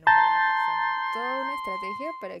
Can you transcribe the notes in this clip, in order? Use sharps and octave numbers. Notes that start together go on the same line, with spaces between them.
A5 A#5 C6 G6 A6